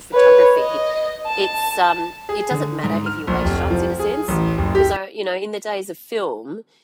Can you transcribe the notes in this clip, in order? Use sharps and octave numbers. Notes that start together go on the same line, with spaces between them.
B4 C#5
D#5
A5
G#4
D3
G#2
F6
A#1
F1
F3
G#4
A1
F#1
G4